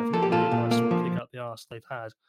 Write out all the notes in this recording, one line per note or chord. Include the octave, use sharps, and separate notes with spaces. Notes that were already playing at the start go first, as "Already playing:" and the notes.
Already playing: A#3
F3 A4
G4
A#2 F4 A4
A#2
A#3
F3